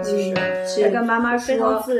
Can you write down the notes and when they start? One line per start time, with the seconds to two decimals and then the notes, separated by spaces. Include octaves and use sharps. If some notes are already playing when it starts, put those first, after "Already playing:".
Already playing: F#3
0.36 F#3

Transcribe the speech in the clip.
其实在跟妈妈说，